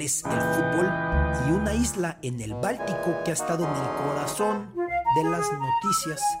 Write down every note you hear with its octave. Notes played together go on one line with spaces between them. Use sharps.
C#2 A#2 E3 B4 D#5 G5
D2
B2
A#2 E3 G#3 G#5
A#3 D#4 F#4
E2 D3 F#3 C#4 D#4 C6
B3 A4 C5
F4
F5
A#5
G#4
G#4
A#5
E6
C#5
G#5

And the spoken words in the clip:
es el fútbol, y una isla en el Báltico que ha estado en el corazón de las noticias